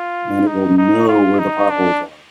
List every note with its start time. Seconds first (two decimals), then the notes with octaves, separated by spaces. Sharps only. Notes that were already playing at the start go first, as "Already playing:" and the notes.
Already playing: F4
0.47 D#4
0.78 D#4
1.09 F4
1.39 D#4
1.70 D4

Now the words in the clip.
and it will know where the potholes are,